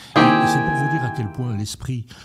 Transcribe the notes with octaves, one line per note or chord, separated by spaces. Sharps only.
D#3 A#3 C4 E4 G4 G#4 G5 G#5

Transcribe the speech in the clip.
Et c'est pour vous dire à quel point l'esprit